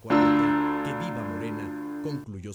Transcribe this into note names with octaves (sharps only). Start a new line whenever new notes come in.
D2 D4 F4 A#5 E6